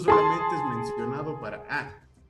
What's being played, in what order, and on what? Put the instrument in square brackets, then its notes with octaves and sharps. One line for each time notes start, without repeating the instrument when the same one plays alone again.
[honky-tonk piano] G#4 A5 C6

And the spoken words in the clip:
solamente es mencionado para, ah,